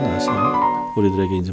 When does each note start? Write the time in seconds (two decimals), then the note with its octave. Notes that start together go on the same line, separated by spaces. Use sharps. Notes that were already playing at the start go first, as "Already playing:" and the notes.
Already playing: D3 F#3 B3 D4
0.28 C6 D6
0.37 D#6
0.44 C6 D6
0.54 B5
0.62 A#5 C6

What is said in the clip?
나서 우리들에게 이제